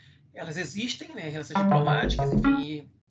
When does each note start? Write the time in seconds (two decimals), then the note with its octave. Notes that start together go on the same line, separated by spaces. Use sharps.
1.55 G3
1.71 D3
1.87 D3
2.03 G1
2.19 C#3
2.32 E1
2.44 C#4